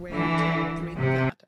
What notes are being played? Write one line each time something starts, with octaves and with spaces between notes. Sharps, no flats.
D3 E3
C3